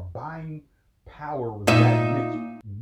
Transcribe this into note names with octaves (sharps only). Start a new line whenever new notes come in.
A#2 D#4 E5